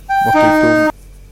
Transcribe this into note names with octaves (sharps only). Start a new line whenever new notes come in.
G5
D#4